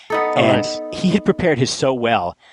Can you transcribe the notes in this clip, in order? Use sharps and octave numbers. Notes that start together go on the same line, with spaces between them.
B3 D#4 A4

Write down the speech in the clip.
Oh, and nice. he had prepared his so well